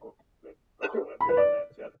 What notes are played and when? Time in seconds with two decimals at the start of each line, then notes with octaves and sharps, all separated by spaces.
1.21 B5
1.29 B4
1.37 D5